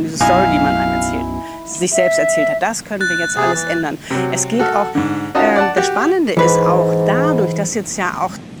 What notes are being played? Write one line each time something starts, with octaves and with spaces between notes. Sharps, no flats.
B1 F#2 B2 D#4 E4 F5 G#5
E5
F#6 A6
C3 G#4
E3
C3 F#3
F#4 A4 F6
G#2 D3
C#4 D#4 F4 F#4 D#5 A5
D5 F#5 A5
F#4 G4
G#2 E3 B4